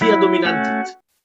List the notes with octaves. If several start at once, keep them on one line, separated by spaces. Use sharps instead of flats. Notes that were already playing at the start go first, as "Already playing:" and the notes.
F#3 E4
A3 C#4 F#4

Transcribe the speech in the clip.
היא הדומיננטית.